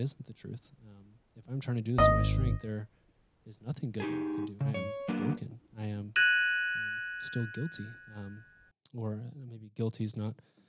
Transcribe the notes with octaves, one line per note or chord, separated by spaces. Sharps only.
G#1 D#5
D#4 G4 G#4
C#3
C#5
F#3 A#3 B3 D4
F#6 G#6 A#6 D#7 E7 F#7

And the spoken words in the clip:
Isn't the truth? Um, if I'm trying to do this in my strength, there is nothing good that I can do. I am broken. I am um, still guilty, um, or maybe guilty is not